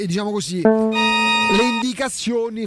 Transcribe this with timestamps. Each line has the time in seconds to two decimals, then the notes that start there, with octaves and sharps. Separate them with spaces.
0.65 A3
0.94 A#5 D#6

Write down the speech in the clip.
e diciamo così le indicazioni